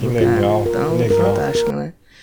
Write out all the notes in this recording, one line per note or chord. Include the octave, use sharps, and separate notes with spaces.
F4
A#4
A#4
A#4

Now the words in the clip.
Que cara. legal, Então, que legal. fantástico, né?